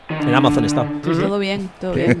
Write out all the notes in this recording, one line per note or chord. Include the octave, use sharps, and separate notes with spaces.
D#3
D3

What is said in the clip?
En Amazon está. Sí, todo bien, todo Sí, bien.